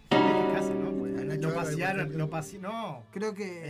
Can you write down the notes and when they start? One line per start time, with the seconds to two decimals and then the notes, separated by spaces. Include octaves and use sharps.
0.11 G3 C#4 D#4 F#4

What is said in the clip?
de la casa, ¿no? Pues lo pasearon, lo pase- no, Creo que.